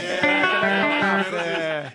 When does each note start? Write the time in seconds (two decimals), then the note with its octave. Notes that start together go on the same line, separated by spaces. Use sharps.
0.23 D4
0.43 F#4
0.63 G3
0.83 D4
1.02 G3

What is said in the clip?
É, quando é que é o café?